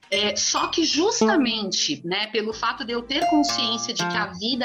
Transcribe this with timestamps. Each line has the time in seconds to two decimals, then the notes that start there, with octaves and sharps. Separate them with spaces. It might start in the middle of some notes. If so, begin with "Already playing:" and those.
0.12 C7
0.56 D#7
1.21 A3
3.21 F5
3.49 A#2
3.99 F3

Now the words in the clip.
É, só que justamente, né, pelo fato de eu ter consciência de que a vida